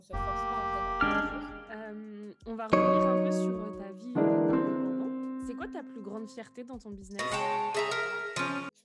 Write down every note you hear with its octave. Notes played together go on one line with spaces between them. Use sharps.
F1 F2 A#3 G4
G#3 C#4 D4 F6
F#3 D#4 C#5
D3 E3 G#3 A#3 D4 E4
C4
B2 D#5
G#3 C#5 G5 A5
G#4 E5 A#5
A#4
F3 C#4